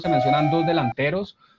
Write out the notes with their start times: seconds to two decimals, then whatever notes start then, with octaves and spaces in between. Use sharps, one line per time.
0.04 D#5 F#5
0.20 E5 F#5
0.37 G5
0.69 F5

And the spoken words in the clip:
se mencionan dos delanteros,